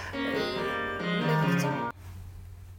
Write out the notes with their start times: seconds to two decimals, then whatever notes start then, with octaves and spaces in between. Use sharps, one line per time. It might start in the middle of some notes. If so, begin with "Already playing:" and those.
0.13 A#3 C#4
0.33 G#3 C4
0.56 G3 A#3
0.99 F3 G#3
1.21 D#3 G3
1.41 C#3 F3
1.57 C#3
1.71 A#2